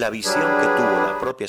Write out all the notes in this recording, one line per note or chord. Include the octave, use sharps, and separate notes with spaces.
F#3 G3 D4 G#4 B4